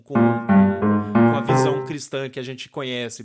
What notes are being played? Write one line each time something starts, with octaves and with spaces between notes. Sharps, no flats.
A#2
G2
G#2
A#2
C3